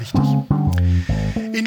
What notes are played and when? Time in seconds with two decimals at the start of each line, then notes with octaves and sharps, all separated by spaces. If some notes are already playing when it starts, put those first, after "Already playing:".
0.14 C#3 G#3 B3 C4
0.50 D3 G3 C#4
0.66 F2
1.09 G#1
1.36 A3